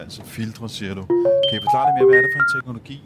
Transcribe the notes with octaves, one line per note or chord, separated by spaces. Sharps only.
F4
C#5
G7
G#5
F#5
G4
A#6
F6